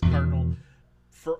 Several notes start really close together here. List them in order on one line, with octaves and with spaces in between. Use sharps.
E2 B2 D#3